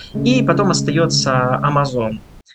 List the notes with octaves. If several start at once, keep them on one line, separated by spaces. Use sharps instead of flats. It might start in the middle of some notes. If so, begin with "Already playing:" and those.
C#3 G#3 A3 C#4